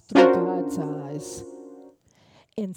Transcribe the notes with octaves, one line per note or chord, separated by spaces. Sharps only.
C#4 D4 F4 F#4 A#4 C5